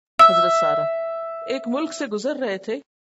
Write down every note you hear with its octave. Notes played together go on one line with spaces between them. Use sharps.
E5 E6